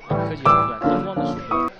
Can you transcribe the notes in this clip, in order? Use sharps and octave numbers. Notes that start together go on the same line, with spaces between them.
A2 E3 G3
A2 E3 G3 D6 E6
D3 F3 A#3 C#4 F4
D3 F3 A#3 C#4 F4
B3 E4 C#6 D#6